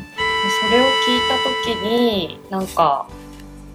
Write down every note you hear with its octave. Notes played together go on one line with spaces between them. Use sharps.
A4 B5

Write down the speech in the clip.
でそれを聞いた時になんか